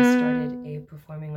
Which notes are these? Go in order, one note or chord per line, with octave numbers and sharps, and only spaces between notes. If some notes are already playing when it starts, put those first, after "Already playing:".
Already playing: B3